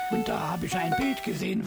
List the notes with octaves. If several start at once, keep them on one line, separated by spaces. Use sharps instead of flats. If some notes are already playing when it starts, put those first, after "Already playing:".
Already playing: F#5
A4
D5
F#4
F#5
G4 E5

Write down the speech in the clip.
Und da habe ich ein Bild gesehen,